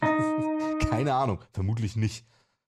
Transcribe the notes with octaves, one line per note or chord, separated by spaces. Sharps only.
D#4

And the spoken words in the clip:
Keine Ahnung, vermutlich nicht.